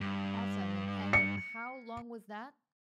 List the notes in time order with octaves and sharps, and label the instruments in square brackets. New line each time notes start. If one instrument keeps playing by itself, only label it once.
[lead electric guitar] G2
[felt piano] C#7